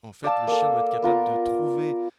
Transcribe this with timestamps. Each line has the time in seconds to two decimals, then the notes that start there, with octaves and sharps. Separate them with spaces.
0.24 D5 F5 A5 E6
0.47 A#3 A4
1.02 B3 F4 A#4